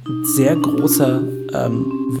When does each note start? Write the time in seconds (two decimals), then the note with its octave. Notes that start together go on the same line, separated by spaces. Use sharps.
0.06 D#4
0.25 D4
0.43 D4
0.55 C#4
0.62 D4
0.80 F4
0.99 F#4
1.17 G4
1.64 C4
1.72 C#4
1.91 C4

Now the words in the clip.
sehr großer ähm,